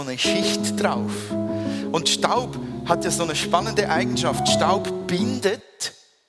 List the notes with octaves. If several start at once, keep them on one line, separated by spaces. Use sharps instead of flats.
G#3 E4
G#3
G#2
G#3
G#2
G#3
G#2 E4
G#2 E4
G#2 C#4
G#3
G#3
G#3
C#2
B2
C#2
G#3 E4
C#2
C#2
G#3
C#2
G#3
B2
C#2
C#2
F#5
G#2 E5
F#3
F#3
F#3
G#2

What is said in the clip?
eine Schicht drauf. Und Staub hat ja so eine spannende Eigenschaft. Staub bindet